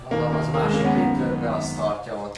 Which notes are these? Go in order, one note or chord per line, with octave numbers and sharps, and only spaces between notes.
D#2 D#3 A#3
A#3
A#3
G#3
A#3
C#4
B3
F#2 D#3 B3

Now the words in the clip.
az a, az a másik két törpe azt tartja ott.